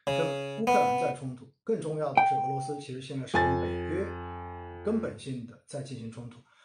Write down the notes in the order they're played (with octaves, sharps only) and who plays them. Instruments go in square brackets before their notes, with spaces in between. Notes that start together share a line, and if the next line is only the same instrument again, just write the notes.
[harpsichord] C#3
B3
[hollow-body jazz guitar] G5
[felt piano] F2 G#5 A6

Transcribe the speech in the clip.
跟乌克兰在冲突，更重要的是，俄罗斯其实现在是跟北约根本性的在进行冲突，